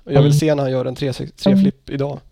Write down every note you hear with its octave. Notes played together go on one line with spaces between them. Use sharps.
D3
G3